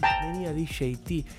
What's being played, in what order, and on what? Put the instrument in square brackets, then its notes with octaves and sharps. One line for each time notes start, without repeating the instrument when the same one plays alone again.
[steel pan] G5 A5 A#5